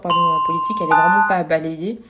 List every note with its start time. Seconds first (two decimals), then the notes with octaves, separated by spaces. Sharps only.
0.10 C6 F7
0.91 G#5 A5 D#6 F#6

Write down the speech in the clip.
pardon, politique, elle est vraiment pas.